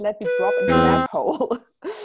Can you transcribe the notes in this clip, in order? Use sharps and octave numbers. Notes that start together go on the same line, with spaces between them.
B4
E2 C4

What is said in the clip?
let me drop into that hole.